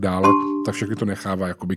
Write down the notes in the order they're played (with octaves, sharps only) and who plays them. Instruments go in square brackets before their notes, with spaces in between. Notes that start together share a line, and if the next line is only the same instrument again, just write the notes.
[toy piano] D4 G4 A5 C6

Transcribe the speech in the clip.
dále, tak všechny to nechává jakoby